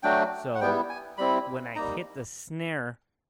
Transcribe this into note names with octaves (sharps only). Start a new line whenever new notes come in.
F#3 A3 D4 F#4 G5
F#5
G3 B3 E4 G5
G#5
G3 C4 E4 B5
G3 A#3 D#4 A#5